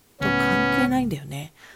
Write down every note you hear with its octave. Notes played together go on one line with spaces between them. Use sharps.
C#2 A2 B3 C#4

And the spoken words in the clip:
と関係ないんだよね。